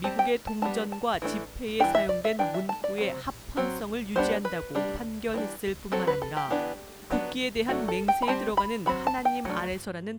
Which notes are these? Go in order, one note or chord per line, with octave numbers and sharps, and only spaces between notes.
G3 C4 A5
G5
A5
G3 B3 D4 A5
A5
E3 A3 D4
E3 G3 D4 G5
E5
D5
E5
E3 A3 D4 G5
E5
A5
D5
F#3 C4
F#3 C4
G3 B3 D4 C5
B4
G3 D4
E3 G3 D4
F#3 C4 A4
B4
A4
G4
E3 B3 D4
F#3 B3 D4
F#3 A3 D4 F#4
A4
G5
B5
G3 C4 A5
B5
F#3 C4 B5
A5
G5
F#3 A3 D4